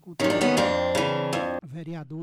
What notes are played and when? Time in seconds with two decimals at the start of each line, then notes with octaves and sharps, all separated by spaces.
0.20 C3 D#3 C#4
0.30 D4
0.41 B3 C#4
0.57 F2 C4 D4
0.95 C#3 E3
1.33 F2